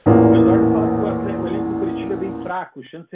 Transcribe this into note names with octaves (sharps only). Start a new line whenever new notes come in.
A1 E2 A#2 E3 A#3